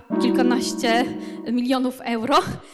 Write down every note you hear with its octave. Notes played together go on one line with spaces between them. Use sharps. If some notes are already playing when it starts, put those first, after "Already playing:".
G3 A3 D#4 E4 F#4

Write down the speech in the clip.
kilkanaście milionów euro,